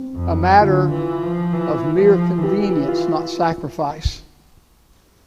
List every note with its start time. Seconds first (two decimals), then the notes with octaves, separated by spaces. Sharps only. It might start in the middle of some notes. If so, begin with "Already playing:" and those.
Already playing: C4
0.15 F2
0.60 D3 F4
0.92 E3
1.22 F3
1.53 E3
1.98 F3
2.43 E3 G4
2.89 F4